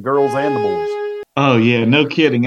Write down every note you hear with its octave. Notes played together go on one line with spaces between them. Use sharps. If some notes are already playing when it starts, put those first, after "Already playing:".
G#4